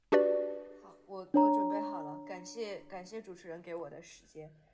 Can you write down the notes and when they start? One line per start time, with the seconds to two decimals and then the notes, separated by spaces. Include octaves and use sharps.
0.12 D4 F#4 G4 B4 D5
1.34 D4 C#5 A#5